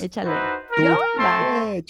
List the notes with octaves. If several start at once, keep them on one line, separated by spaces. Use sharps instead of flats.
D#4 E4 F#4 B4 C5
A#4
A3 C4 A4 A5 C6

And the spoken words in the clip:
Échale. Tú. ¿Yo? Va. Eh.